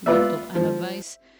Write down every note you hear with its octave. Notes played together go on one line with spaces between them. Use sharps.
B3 F4 B4 D5 E5
F3